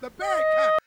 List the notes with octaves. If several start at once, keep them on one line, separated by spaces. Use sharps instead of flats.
D#5